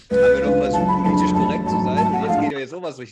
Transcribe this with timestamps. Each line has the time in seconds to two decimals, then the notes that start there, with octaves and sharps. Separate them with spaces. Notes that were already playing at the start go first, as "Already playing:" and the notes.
0.11 C#2 B4
0.42 C#3 G#3 D4 F4
0.73 F#1 A5
0.88 B5
1.05 F2 D3 G#3 A5
1.19 B5
1.35 A1 A5
1.66 G#2 F#3 A5
1.97 A2 A5
2.13 F#5
2.28 F3 G#3 D4 F4 F5